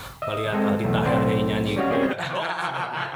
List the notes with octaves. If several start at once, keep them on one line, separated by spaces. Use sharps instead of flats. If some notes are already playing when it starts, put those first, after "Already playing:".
D#5 E5
G#3 C4 A4
B1 E2 A3
B1 A3 C4 C5 D5 F#5
G3 C#4 F#4 D#5 F5
C4 C#4 G#4 D5